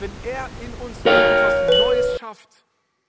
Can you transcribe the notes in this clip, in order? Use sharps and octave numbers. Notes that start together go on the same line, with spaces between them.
A#4 C#5 F5
B4 F#7